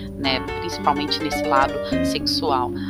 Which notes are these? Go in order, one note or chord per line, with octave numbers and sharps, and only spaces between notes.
D3 F#3 A#3 F#4 A4
F#4 A4
D4 F#4
F#4 A4
F#4 A4
G4 A#4
A4 C5
D5 F#5
D5 F#5
C5 D#5
A#4 D5
C5 D#5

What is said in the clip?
né? principalmente nesse lado sexual.